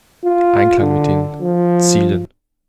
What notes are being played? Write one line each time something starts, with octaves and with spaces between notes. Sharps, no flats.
F4
D3
F3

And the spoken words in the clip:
Einklang mit den Zielen